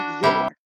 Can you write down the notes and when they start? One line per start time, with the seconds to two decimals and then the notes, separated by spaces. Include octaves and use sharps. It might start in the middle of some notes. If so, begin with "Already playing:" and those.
Already playing: D4 F#4
0.23 C3 G3 E4 G4